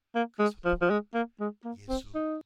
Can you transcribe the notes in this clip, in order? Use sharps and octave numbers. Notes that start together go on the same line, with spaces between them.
A#3
G#3
F3
F3
G#3
A#3
G#3
A#3
C4
D#4